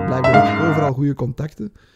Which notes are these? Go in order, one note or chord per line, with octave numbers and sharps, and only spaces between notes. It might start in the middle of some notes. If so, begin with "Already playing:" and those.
Already playing: F#2 D#3 F5
E5
G#2 F5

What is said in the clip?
Blijkbaar ook overal goede contacten.